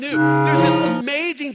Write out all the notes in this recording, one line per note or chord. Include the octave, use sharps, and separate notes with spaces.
C#3 D#4 F#6
F3 D#4 E4 C#5